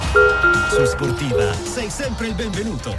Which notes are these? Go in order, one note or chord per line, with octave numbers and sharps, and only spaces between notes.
G#4 B4 F6
F4 F6
G#4 B4
F4
G#4 B4
F4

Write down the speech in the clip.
Su Sportiva sei sempre il benvenuto.